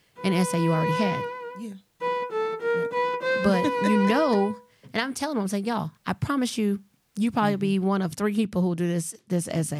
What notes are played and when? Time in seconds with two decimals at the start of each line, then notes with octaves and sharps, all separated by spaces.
0.21 B4
2.01 B4
2.32 A4
2.61 A#4
2.93 B4
3.22 C5
3.53 B4